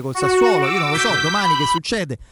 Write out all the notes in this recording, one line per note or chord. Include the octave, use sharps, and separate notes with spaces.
F#4
D6 E6
G6 B6
B5